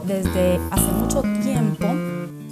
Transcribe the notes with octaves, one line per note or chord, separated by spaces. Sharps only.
E2
A1
G#3
D#3
F3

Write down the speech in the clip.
desde hace mucho tiempo